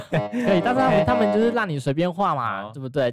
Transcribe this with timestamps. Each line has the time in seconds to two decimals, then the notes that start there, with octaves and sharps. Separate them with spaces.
0.12 G#2 G#3
0.44 G#2 G#3
0.59 G2 G3
0.76 G#2 G#3
1.07 G#2 G#3
1.38 G2 G3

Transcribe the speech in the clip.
可以，但是他们他们就是让你随便画嘛，对不对？